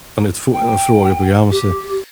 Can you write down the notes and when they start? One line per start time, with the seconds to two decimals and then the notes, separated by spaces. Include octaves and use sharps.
0.53 G5
1.51 G4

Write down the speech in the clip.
på ett frågeprogram, så,